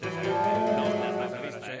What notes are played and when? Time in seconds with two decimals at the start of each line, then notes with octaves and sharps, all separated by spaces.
0.03 E3 F#3
0.23 F3 G3
0.44 G#3
0.55 A3
0.67 F#3 G#3
0.85 F#3 G#3